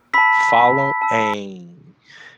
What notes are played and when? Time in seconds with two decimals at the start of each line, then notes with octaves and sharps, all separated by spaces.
0.13 A5 B5 E6 B6
1.02 A5 E6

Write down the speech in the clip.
Falam em